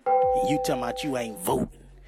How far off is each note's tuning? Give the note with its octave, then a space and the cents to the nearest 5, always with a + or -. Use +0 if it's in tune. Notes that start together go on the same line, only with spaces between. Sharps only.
B4 +40 G5 -5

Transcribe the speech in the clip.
And you talking about you ain't voting.